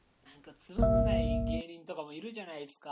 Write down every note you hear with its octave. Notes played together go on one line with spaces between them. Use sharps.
G1 C2 A#2 A#3 E5